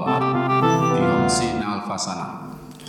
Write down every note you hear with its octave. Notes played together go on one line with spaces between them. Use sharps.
C3 A4
G4
C3 F4
G4
E3 A4
G4
B3
F4
D2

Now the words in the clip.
ard bihomsi alfasana